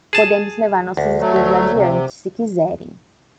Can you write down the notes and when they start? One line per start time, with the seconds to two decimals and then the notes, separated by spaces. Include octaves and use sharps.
0.13 G#4 A5
0.97 D2
1.20 F#3 A3
1.36 D2
1.74 C3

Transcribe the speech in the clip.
Podemos levar nossos estudos adiante, se quiserem.